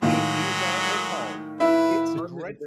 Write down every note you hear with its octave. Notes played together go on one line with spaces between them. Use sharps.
A2 D#3 F#3 G#3 F4
E4 B4 E5